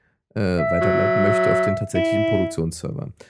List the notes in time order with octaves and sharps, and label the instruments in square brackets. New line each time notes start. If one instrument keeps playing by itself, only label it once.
[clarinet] E5
[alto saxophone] F#3
E4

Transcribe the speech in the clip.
äh, weiterleiten möchte auf den tatsächlichen Produktionsserver.